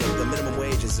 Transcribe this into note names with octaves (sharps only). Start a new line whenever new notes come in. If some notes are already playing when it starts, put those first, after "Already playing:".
D#3 G#3 D#4